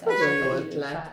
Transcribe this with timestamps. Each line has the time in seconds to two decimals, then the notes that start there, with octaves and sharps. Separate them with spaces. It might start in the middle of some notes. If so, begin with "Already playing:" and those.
0.09 B4
0.21 C#5